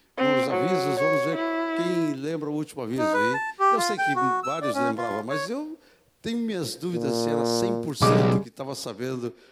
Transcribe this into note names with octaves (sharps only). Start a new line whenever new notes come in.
C4
F#3
C#5
E4
D#4
B4
A5
G4
F4
G5
F#4
E6
D5
C#4
F4
C#5
A#2
B1 C#3 G3 G#3 D6